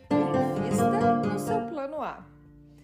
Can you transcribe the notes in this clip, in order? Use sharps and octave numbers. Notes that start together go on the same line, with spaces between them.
D3 F3 D4
C4
G#3
G#3
A#3
A#3
G#3
A#3